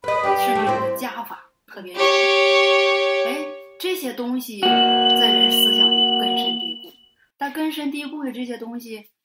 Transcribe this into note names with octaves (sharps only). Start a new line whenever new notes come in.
B4 D#5 B5
G3 D4 G4 B4
A3
C4 E4 C5
G4 C#5
A#3 F#4 F#7